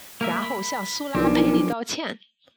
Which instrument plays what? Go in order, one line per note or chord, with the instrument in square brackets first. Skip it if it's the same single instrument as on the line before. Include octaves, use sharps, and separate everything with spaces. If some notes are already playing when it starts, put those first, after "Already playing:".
[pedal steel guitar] A#3 A#4 E5
B5
[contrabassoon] B1 [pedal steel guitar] F3 D4 [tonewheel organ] E4 A#4 G#5